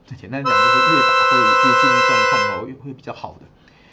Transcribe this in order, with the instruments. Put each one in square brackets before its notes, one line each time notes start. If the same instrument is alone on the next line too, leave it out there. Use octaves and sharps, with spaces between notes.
[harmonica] B4 C5 E6